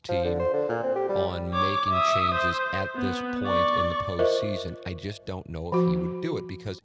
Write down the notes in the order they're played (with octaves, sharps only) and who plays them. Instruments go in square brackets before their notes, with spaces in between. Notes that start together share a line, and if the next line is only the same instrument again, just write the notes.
[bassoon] F3
D3
C5
D3
A#2
C4
G4
G3
[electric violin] C#5 D6
E5 D#6
C5
B3
D5 C#6
[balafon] F4 A#4 C5 D#5 E5
F3 F#4